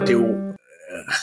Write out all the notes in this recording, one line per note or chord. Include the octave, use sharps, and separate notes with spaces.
G3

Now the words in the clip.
Det er jo øh,